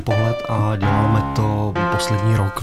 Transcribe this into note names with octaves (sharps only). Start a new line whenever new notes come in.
D5
C#2
F3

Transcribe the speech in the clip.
pohled a děláme to poslední rok